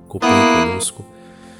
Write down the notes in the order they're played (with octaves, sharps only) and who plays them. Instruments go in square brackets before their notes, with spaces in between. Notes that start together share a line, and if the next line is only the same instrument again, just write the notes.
[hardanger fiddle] A#3 [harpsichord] B3 [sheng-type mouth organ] E4 D#6 F#6